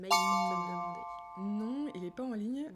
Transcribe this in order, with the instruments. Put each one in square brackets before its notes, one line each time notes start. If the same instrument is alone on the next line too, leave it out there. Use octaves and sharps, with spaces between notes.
[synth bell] F5 A5 C6 D6 C#7